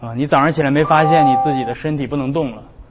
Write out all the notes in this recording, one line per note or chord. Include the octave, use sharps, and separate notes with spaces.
B4
D6
G5
C5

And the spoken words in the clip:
啊，你早上起来没发现你自己的身体不能动了，